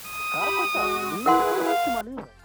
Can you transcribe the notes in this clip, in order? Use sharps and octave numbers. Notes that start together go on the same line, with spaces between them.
D#6
G4 B5
G#3 F#4
E4 G#4 A#4 B4 F#5 C6
F5